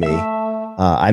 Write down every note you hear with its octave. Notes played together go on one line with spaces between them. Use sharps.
A3 E5 E6